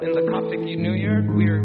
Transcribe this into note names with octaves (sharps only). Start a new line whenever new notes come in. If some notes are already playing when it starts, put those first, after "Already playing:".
E3 B4
A3
E3
G#2
G#2
G#2